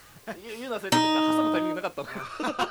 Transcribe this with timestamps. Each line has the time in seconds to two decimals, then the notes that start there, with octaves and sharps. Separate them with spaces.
0.92 D#4